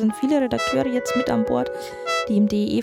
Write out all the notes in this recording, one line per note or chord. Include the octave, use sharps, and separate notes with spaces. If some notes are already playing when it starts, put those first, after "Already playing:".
Already playing: E4 F#4
G#4
B4 E5
C#5
B4
B4
C#5 E5
B4
G#4
G#4
F#4
G#4
B4
C#5 E5